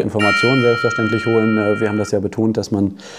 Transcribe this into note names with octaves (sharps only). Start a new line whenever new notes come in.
E6 F6 A#6 D7 F7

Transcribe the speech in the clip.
Informationen selbstverständlich holen. Äh, wir haben das ja betont, dass man